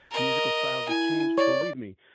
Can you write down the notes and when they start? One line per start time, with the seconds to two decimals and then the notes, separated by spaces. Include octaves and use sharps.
0.11 A#4 D#5
0.88 E4 G#5
1.38 C#5 D5